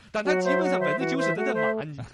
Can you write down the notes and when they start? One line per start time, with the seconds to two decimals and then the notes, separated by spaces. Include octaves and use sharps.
0.25 F#3 F#4
0.44 C5 E5
0.62 F#4
0.81 C5 E5
0.99 E3 F#4
1.17 C5 E5
1.36 A3 F#4
1.55 C5 E5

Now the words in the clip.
但他基本上百分之九十都在骂你，